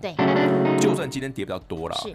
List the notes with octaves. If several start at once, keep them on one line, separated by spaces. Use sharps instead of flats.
C#3 F#3 A3 D4
C#4
D4
D#4